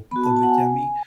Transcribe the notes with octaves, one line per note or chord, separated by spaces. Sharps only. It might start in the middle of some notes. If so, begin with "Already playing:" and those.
B3 F#4 B5
A5
A5
F#5
G#5